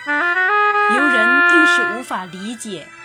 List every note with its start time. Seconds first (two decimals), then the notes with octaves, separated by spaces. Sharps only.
0.07 D4
0.21 F4
0.35 F#4
0.49 G#4
0.73 G#4
0.98 F4